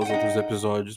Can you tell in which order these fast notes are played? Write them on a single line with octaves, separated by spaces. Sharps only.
G5 F#5 D#5 D#4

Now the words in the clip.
os outros episódios